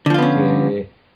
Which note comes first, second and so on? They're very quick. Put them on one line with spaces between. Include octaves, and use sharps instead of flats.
D3 F3 F4 B3 C#4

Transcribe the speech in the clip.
que,